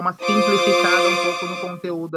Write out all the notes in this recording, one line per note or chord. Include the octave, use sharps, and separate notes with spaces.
F4 C5 D6 D#6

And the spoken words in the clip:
uma simplificada um pouco no conteúdo